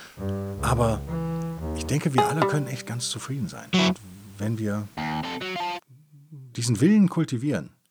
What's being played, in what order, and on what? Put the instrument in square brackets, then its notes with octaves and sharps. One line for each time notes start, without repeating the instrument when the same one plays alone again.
[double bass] G2
C#2
E3
D#2
[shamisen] G#4
G3
[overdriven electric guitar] F#3 E4
D#2
C3 A4
F#3
F4 A5